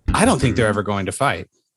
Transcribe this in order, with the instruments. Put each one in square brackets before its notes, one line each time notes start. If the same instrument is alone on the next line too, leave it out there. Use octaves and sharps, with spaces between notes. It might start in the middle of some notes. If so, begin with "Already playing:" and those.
[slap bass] E2 G2 [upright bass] C4
[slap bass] F2
E2 G2
[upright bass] A3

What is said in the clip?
I don't think they're ever going to fight.